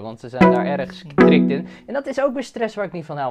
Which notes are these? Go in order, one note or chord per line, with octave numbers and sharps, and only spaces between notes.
F#3 E4 B4
F#3 B3 E4 G#4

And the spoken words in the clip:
Want ze zijn daar erg strikt in. En dat is ook weer stress waar ik niet van hou.